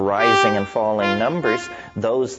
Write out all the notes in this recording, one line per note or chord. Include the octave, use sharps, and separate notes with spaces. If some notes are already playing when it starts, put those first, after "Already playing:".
G4
F4
F4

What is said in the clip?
rising and falling numbers, those